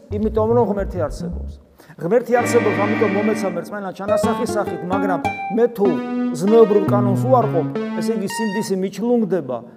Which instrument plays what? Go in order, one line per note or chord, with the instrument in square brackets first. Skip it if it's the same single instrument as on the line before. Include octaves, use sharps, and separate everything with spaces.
[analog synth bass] F#2
B1
G2
A#2
G3
A#1
G#2
F1
F3
C#2
[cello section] A2 A#3 D4 D#4 F#4 G4
[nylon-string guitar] D#5
A3
F4
G4
C#4
G5
[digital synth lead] B3
D#4
B2
C#3
A3
A#5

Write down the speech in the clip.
იმიტომ რომ ღმერთი არსებობს. ღმერთი არსებობს, ამიტომ მომეცა მე რწმენა ჩანასახის სახით, მაგრამ მე თუ ზნეობრივ კანონს უარყოფ, ესე იგი სინდისი მიჩლუნდება